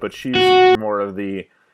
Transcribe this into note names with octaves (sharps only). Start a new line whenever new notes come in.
F#4